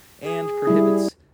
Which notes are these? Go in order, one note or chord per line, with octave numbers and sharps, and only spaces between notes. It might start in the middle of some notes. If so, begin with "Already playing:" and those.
G#4
G3 E4